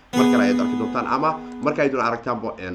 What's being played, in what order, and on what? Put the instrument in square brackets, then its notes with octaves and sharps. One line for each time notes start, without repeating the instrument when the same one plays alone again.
[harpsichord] B3 G#4